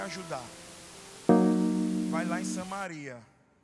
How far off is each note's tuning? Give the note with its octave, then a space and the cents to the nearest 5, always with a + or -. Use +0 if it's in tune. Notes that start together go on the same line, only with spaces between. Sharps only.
F#3 +0 A#3 +0 D#4 -10